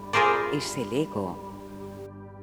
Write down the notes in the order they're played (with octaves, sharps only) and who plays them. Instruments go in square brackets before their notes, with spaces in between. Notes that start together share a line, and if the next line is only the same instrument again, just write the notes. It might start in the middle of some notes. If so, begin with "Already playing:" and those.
[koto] F4 G#4 A#4 C5 D5